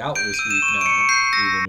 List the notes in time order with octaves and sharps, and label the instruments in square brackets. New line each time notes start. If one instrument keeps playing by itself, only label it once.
[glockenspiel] G6 D7
D#7
E6
E7
C#6
D#7
D7
C#6 C#7
G6 C7
E6 A#6